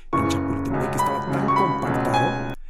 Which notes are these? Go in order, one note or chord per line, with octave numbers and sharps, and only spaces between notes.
F#1 E2 C#3 E3 C#6
C#2 C#3 F#3
B5
C#2 C#3 F#3
C#6
B5
C#2 B2 F#3
G#5